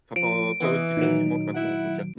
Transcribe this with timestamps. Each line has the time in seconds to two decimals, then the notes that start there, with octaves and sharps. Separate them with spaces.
0.16 F3 D7
0.60 E3 B3 D#5
0.97 A#2 D#3 F#3 D#4
1.54 E4 F#5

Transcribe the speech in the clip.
Enfin, pas, aussi facilement que maintenant, en tout cas.